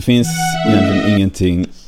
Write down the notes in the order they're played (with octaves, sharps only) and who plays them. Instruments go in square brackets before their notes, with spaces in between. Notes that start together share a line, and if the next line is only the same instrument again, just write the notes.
[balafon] E3 [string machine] F#5
[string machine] E5
[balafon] A3 C#4 E4 A4
[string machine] D#5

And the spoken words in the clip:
finns egentligen ingenting